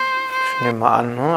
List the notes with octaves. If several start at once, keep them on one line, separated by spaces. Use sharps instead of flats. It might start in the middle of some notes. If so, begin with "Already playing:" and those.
Already playing: C5
C5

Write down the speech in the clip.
nehme mal an, ne?